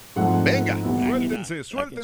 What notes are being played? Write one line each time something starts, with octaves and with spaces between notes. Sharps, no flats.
G#2 F3 A3 C4 F#5
E3 G3 B3 E4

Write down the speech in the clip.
Venga. Suéltense, suéltense.